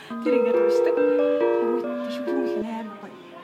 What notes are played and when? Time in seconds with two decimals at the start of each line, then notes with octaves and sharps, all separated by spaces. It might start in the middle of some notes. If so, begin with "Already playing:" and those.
0.10 A#3
0.26 B4
0.32 A#4
0.54 F4 G#4 B4
0.75 A#4
0.97 D4 B4
1.19 D5
1.41 F4 G#4 A#4
1.84 B3 D5
2.27 F4 G#4